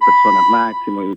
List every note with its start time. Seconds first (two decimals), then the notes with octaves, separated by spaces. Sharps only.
0.02 B5